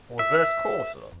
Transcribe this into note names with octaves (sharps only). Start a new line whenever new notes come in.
E5